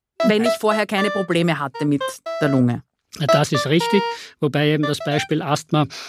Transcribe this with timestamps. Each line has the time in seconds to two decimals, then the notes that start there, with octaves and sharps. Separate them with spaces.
0.20 E5
0.45 E5
0.71 E5
0.98 D5
1.75 A#4
2.00 C5
2.26 E5
3.28 E5
3.55 D5
3.81 A#4
4.83 D5
5.00 E5
5.11 F5
5.18 G5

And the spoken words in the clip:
wenn Nein. ich vorher keine Probleme hatte mit der Lunge. Das ist richtig, wobei eben das Beispiel Asthma